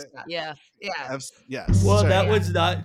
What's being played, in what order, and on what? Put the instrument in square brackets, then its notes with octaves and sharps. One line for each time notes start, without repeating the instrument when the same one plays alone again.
[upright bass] G2 E3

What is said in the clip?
stuff. yeah. yeah Abs- yes. Well, Sorry. that Yeah. was not